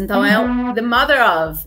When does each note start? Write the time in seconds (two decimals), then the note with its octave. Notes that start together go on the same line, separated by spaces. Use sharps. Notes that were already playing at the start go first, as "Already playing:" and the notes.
0.14 B3
0.22 C#4
0.30 G3
0.38 B3